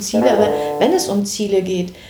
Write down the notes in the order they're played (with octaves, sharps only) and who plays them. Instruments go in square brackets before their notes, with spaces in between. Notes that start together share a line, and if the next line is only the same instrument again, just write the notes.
[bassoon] G#2
B2
F2
G2
D3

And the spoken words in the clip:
Ziele, aber wenn es um Ziele geht,